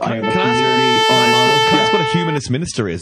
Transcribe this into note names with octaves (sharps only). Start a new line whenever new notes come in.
A4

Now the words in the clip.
I have a Can I ask, community can I ask, online. can I ask what a humanist minister is?